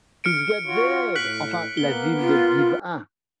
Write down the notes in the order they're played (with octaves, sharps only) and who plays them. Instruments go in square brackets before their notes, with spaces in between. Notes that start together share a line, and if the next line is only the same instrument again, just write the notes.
[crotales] F6 C#7 D7
[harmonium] F4 F#4 C#5
[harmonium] A2 [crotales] F#6 B6 F#7
[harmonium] A#3 B3 [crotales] G7
[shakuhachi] F4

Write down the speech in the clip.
Pisgadzev, enfin la ville de Giva,